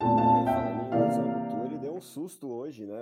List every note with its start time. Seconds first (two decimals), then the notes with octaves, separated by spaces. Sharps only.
0.01 A#2 A3 C4 A5
0.18 F5 A5
0.46 E5 G5
0.92 C3 E3 A#3 D5 F5